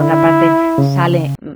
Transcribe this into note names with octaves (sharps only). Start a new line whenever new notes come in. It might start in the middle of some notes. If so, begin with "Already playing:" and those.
Already playing: D3 E4
C#3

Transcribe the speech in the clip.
otra parte sale